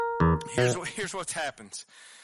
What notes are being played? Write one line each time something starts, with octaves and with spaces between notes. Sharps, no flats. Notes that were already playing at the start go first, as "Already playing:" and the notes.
Already playing: A#4
E2
B2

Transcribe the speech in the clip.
here's what, here's what's happens.